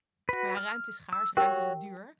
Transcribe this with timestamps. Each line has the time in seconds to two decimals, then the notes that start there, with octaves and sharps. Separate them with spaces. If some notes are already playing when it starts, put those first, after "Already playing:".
0.29 F#4 B4
0.57 F6
1.13 E6
1.37 F#4 G4 A#4 C#5 G5